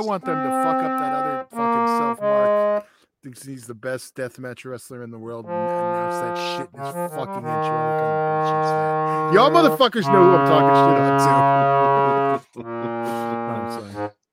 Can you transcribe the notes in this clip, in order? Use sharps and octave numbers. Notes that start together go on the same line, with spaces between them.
C4
A#3
G#3
F3
C#3
F3
D#3
G3
D#3
C#3
A#2
G#2